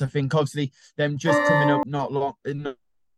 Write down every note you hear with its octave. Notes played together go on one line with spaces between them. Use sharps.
C4 D4 D5 A#5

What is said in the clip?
I think obviously them just coming up not long not,